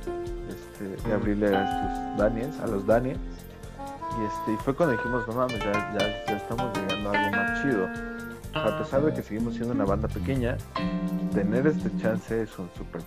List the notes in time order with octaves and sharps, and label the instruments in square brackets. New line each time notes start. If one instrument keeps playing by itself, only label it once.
[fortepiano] F4
A#2
[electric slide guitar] C4 G#4 F#5 G5
[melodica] C#4
E4
B4
[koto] D5
A4
F4
D5
G4
G3
D#4
D#5
[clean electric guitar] D4
A#3
D#3
B1
[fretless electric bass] A#3
C#4
C#2
F#1
F2
G#1
[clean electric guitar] F3 F#3 D4 C5 E5 C6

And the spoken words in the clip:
este, de abrirle a estos Daniels, a los Daniels. Y, este, y fue cuando dijimos, no mames, ya, ya, ya estamos llegando a algo más chido. O sea, a pesar de que seguimos siendo una banda pequeña, tener este chance es un super